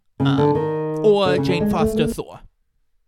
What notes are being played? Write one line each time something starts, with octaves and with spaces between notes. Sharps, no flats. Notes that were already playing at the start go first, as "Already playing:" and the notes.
C#3
D3
D#3
D3
C#3
D3
G#3
A3
A#3